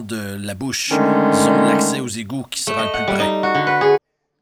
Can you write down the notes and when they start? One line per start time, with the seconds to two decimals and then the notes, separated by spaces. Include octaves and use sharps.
0.91 D3 D#3 G#3 A3 C#4
2.67 A3
2.79 D#5
2.94 F#5
3.08 G3
3.20 D#4
3.43 F#4
3.55 D3
3.67 B4
3.81 G#4